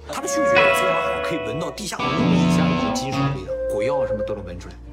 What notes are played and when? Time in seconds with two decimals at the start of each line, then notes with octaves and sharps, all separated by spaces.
0.21 C#5 F5
0.56 F#4 B4 E5
2.00 B3 E4 D6
2.17 F2 B2 D3
2.79 C4
3.13 C#3
3.48 C5